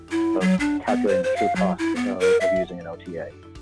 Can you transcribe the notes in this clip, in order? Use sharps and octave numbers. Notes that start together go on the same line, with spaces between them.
E4
F#3
D4
B3
C5
C5
F5
F#3
E4
B3
A#4
E5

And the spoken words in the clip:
of calculating the true cost of, of using an OTA.